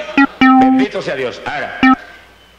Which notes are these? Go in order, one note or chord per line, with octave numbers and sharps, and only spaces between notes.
C#4
C4
C4